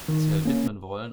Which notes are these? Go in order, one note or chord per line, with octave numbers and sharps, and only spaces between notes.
D#3
A#3 C#4